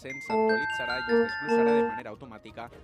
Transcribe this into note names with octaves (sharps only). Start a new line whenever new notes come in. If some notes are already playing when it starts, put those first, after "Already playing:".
C7
A3 A5
G6
F7
F6
A#3 A6
A6
A#3 A5
A5